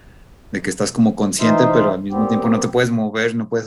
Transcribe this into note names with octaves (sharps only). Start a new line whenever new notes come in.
E3 D#4 F4 C5 E5
A#2 B3 C4 G4